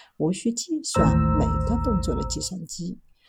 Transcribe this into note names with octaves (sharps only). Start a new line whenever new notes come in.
A1 D#2 A2 C5 A#5 E6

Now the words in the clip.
无需计算每个动作的计算机。